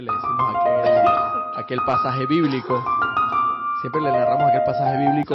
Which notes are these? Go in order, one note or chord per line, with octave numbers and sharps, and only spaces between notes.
D#6
D6
C6
F5
D#5
F5
D#5
F5
D#6
D#6
D#6
D#6
C6
D6
F6
D#6
D6
C6
F5
D#5
F5
F5
D#5
F5
G5
F5
G5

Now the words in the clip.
le decimos aquel aquel pasaje bíblico, siempre le narramos aquel pasaje bíblico